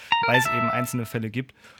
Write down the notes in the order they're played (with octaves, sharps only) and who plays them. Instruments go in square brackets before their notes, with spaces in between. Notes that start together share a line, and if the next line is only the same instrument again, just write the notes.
[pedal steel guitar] A#5
A#4
A5
E5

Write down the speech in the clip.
weil es eben einzelne Fälle gibt.